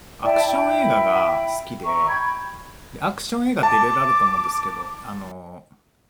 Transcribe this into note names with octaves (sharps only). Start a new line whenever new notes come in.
E4 D5 G5 A5
E4 G5 B5
E5 A#5 C#6
G5 B5 G#6
A5 D6